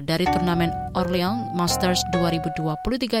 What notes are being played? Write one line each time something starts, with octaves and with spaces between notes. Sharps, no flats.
D2 C3 D4 F#4 D5
G1 C2 F2 F#5
C5
A2 G5
D2 A#2 D#3 F#3 C4 F#5
C#5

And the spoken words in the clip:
dari turnamen Orleans Masters 2023